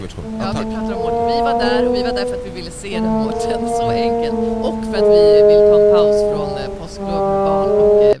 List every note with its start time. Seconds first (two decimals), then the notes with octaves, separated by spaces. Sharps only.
0.23 A3
0.90 A#3
1.58 B3
2.92 A3
3.27 A#3
3.61 A#3
4.27 A3
4.95 G#3
6.30 G3
6.97 G3
7.65 G#3